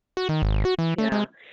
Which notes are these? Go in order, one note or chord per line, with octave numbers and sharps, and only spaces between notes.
F#4
D#3
G#1
F#4
E3
A3
G#3